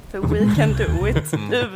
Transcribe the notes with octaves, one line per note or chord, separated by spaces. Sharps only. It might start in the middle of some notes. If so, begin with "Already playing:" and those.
E2
G#3
D3
C2
D#2
C2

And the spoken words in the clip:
För we can do it mm.